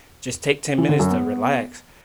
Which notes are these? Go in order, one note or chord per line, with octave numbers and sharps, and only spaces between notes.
E3
D3
F#2
B3